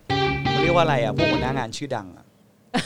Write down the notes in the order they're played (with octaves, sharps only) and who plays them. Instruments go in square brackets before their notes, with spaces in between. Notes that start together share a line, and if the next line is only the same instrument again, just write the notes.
[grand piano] C#3 [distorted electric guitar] G4
[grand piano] C#3
[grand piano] A#3 [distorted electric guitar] G4
[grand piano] C#3
A#3
G3
[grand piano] G3 [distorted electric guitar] D#4
[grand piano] A#3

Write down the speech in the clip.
เขาเรียกว่าอะไรอะพวกหัวหน้างานชื่อดังอะ